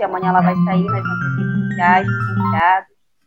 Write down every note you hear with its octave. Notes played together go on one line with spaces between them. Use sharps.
C6
F3 D6
F3 D6
C6
F3
F3 D6
A#2 E6
E6
F3 F6
C3 G6
G3
G3
G3 A#6
A6
G3
G6
A#2 F6
A2 E6
G3 A#5
C6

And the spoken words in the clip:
Amanhã ela vai sair nas nossas redes sociais. Fiquem ligados.